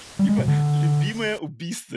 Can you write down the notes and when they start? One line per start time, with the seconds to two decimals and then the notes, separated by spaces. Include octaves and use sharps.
0.19 G3
0.29 G#3
0.38 B2
0.48 D3